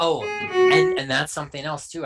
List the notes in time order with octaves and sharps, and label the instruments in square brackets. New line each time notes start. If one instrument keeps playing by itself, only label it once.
[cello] G#4
F#4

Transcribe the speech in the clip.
oh, and and that's something else too.